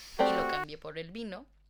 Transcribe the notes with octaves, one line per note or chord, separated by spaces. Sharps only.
A3 C4 F#4 G4 D5